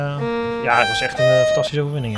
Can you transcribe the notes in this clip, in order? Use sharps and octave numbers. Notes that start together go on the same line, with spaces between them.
A#3
G5
D#5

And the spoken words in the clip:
eh, ja, het was echt een eh, fantastische overwinning.